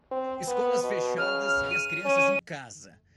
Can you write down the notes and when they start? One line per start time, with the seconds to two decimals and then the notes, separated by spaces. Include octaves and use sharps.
0.11 C4
0.47 B3
0.84 B2
1.18 C#3 F6
1.71 D#7
2.05 C#4